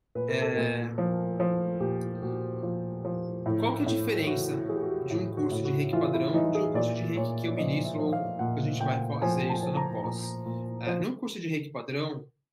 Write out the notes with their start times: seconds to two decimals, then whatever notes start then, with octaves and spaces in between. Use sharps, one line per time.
0.15 A#2 B4
0.28 A#4
0.41 A4
0.54 A#2 A#4
0.98 F3
1.40 F3
1.80 A#2 G4
2.22 A#2 F#4
2.62 F3 F4
3.05 F3
3.46 A2
3.86 A2
4.27 E3 F#4
4.69 E3 G#4
4.75 G4
4.83 F#4
4.90 G4
5.11 A2
5.37 F#4
5.52 A2
5.65 F#4
5.93 E3 F4
6.14 E4
6.34 E3 D#4
6.55 G#4
6.74 A#2 D5
7.16 A#2 C#5
7.57 F3 D#5
7.84 E5
7.99 F3
8.13 F5
8.39 A#2 F#5
8.80 A#2 G5
9.22 F3 G#5
9.50 A5
9.63 F3
9.77 A#5
10.04 A#2 A#5
10.46 A#2
10.87 F3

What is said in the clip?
É... Qual que é a diferença de um curso de reiki padrão de um curso de reiki que eu ministro ou a gente vai fazer isso na pós? É, num curso de reiki padrão,